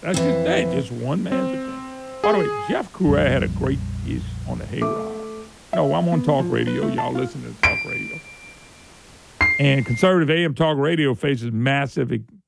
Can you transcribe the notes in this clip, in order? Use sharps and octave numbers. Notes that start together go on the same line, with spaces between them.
F2 E3
C4
G#4
A#1 F2 G3
A3 D6
E5
B3
F3
B4
A3
A5
F4
D7
C7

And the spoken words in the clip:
That's just hey, just one man's opinion. By the way, Jeff Crouere had a great piece on the Hayride. You know, I'm on talk radio. Y'all listen to talk radio. And conservative AM talk radio faces massive,